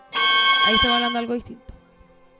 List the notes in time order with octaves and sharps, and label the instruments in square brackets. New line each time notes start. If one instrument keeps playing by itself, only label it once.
[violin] C#6 G6